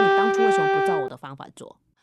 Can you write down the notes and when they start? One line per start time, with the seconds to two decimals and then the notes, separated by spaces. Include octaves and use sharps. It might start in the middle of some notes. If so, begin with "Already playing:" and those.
Already playing: G4
0.38 G4